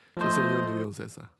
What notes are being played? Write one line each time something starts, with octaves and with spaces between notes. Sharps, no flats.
F3 A3 C5 D#5